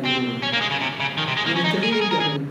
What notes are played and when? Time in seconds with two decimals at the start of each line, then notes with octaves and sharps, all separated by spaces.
0.06 C4
0.43 C#4
0.53 A#3
0.61 G#3
0.71 C#3
0.81 C3
1.00 C#3
1.17 D#3
1.27 C3
1.37 G#3
1.46 A#3
1.55 C#4
1.64 D#4
1.83 G#4
1.93 A#4
2.02 G#4
2.11 A#4
2.20 G#4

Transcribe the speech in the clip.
بنقوله. لأنه التغيير يبدأ من